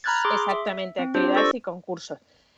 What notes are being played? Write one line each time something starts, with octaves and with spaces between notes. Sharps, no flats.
A#5 B5 F6 F#6 G#6 A6
G#4 C6 D6
E5
C4
D4 F4 G4 C5
A4 C5 D5 C#6 E6 A#6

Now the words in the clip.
exactamente, actividades y concursos.